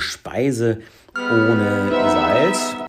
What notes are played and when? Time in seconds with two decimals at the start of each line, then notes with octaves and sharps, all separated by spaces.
1.16 G3 G#3 B3 F6
1.91 D#4 B4 C5 E5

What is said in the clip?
Speise ohne Salz,